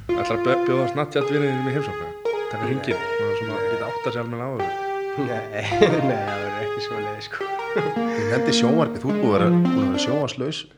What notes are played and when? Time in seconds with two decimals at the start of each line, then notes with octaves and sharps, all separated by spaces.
0.09 F4
1.21 G#4
2.25 A#4
2.33 G#4
2.91 A#4
4.59 G4
5.71 F4
5.90 D#4
6.00 F4
6.09 G4
6.28 G#4
7.41 G4
7.59 A#4
7.78 G#4
7.96 A#3
9.09 G#3
9.37 F3
9.65 C4
9.94 D4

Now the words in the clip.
ætlar að bjó- bjóða snattjátt vinninum í heimsókna taka Nei, hringin, sem að geta átt að sér alveg á þessu Nei, nei, það verður ekki svo leiði sko. Þú nefndi sjónvarpið, þú ert búin að vera, að sjónvarslaus